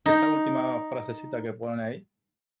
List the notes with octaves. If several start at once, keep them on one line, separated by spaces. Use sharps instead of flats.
D#4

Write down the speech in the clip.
Esa última frasecita que ponen ahí,